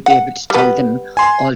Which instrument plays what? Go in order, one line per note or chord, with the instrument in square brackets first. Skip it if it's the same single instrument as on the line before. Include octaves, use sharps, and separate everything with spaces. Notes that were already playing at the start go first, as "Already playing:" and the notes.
[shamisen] F#5
G3 B3
[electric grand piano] G#5 C6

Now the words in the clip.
be able to tell them all